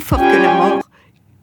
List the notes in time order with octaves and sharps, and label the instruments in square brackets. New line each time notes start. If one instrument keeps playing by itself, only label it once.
[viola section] G3 C#4 F4 G5 G#5